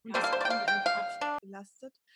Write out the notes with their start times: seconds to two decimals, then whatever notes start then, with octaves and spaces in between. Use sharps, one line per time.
0.14 D3 G3 A#3 C5
0.24 F5
0.33 C5
0.41 D5
0.45 G5
0.50 F5
0.68 G5
0.86 F5
1.21 D4